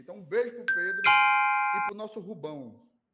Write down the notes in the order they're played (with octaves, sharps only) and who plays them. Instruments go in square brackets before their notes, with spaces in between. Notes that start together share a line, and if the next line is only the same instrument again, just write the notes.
[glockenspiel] G6
G#5 C6 F6 C7 D7 D#7